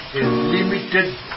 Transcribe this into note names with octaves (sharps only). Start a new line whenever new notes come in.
A#3 D4 F#4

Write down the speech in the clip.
a limited,